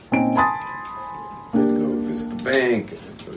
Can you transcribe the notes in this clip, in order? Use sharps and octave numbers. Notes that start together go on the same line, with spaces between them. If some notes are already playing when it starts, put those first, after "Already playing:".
A#2 C4 C#4 D#4 D7
G#5 A5 B5 C6 D#6 A6
A#3 D4 G4